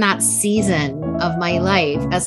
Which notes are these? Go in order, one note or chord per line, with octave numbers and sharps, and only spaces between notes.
A2 A3 C#4
E2 B2 A3 C#4 E5
E5
E2 E3 A3 C#4 C#5
E5
F#5
F#2 C#3 A3 C#4 E5
C#5
C#2 C#3 A3 C#4 B4